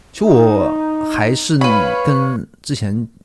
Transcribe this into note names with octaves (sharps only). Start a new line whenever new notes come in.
D#4
B4 C#5 F5 B5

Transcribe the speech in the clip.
其实我还是跟之前